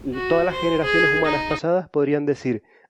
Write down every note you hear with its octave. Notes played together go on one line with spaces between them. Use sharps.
F#4
C5
G#4
D#4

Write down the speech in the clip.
todas las generaciones humanas pasadas podrían decir